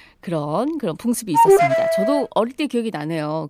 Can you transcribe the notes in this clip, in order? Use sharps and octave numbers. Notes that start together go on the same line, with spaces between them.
A#5
G4
F5
E5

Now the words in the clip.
그런, 그런 풍습이 있었습니다. 저도 어릴 때 기억이 나네요.